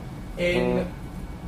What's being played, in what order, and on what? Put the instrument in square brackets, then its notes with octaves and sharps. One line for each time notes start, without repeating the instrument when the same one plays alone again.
[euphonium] B2